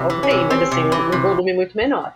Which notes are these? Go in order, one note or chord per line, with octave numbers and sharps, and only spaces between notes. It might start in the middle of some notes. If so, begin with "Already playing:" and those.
Already playing: C3
E3
C#4
C3
C4
C3
E3
C3